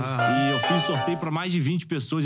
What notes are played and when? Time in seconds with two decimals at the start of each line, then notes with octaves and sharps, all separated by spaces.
0.19 D5 F5
0.63 C3 G#4
0.94 C3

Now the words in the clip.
Aham. E eu fiz sorteio pra mais de 20 pessoas.